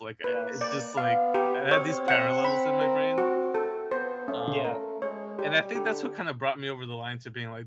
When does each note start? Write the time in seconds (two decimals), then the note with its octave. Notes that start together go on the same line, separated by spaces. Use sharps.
0.24 A#3 B4
0.61 D5
0.97 B3 F5
1.34 G4
1.71 C4 C#5
2.08 F#5
2.45 B5
2.81 A#4
3.18 F#4
3.55 A4
3.91 B3 C5
4.28 A3 C#4
4.64 A3 A#4
5.01 G#3 C#5
5.39 G3 G4
5.75 D3 G4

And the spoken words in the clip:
Like yes. it just like I had these parallels yes. in my brain. Um, yeah. And I think that's what kind of brought me over the line to being like,